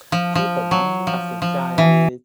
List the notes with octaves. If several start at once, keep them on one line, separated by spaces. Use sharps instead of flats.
F3
F3
F#3
F3
F3
E3